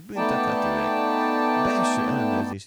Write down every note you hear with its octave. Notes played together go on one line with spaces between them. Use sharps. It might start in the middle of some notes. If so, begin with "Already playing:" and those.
A3 B3 D#4 D5 G5 A5